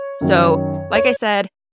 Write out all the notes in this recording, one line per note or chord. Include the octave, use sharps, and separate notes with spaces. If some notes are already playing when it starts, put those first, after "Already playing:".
Already playing: C#5
F#2 D#3 F#3
C#5